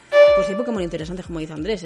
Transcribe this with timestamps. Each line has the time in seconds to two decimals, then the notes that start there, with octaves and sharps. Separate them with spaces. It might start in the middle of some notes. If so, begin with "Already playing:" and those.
0.12 D5